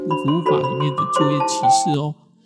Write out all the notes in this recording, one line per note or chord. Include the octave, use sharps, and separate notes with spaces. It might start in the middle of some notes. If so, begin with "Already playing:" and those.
Already playing: D4 F#4 C5
B5
C6
F#4 A4 C5 B5
B5
C6
D6
E4 G4 C5 C6
A5
G5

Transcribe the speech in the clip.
服务法里面的就业歧视哦。